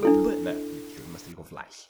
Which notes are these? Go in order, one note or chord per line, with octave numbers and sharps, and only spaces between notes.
D4 E4 A4